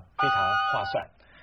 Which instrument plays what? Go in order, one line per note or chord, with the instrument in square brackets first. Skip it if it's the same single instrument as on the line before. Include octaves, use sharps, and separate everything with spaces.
[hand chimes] G5 [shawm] D#6 [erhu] F#6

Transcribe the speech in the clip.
非常划算。